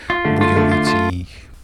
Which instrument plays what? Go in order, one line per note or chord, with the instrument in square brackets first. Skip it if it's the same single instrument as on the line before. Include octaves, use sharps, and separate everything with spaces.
[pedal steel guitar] F4
[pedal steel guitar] D3 [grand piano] A3
[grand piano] A3 [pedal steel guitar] F4
[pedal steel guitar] D3 [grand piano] A3
[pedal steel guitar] F4
F4